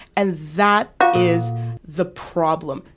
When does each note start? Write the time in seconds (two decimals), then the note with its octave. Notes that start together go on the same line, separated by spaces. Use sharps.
1.01 F4 F#4 F5 D6
1.15 A#2 A4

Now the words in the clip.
And that is the problem.